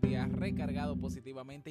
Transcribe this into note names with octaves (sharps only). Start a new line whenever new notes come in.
B1 F2 B2 G3